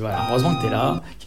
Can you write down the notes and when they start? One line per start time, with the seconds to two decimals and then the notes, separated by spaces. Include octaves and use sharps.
0.13 A#2 C4 F4 A#4 G5 D#6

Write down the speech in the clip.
Voilà, heureusement que tu es là.